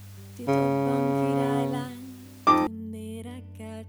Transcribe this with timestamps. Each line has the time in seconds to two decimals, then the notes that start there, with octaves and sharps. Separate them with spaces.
0.48 C#3
2.47 F2 D#4 D6